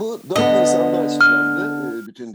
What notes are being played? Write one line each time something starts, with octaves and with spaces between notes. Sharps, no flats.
D3 B3 D#5
F6